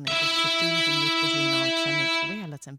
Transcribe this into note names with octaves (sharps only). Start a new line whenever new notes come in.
E4 E5